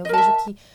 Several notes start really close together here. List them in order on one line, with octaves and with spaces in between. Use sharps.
D#5 A#4 A5 E5